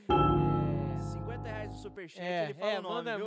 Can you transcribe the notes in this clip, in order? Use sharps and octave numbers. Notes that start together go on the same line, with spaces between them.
G#1 D3 F3 G#5 E6 G7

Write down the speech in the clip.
É, 50 reais no superchat, é, ele fala é, o nome, manda, viu?